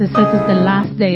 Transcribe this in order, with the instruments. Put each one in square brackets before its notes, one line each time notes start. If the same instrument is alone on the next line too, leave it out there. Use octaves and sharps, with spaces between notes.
[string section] C2 A3 [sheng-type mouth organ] G#4 [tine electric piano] D#5 [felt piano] D#6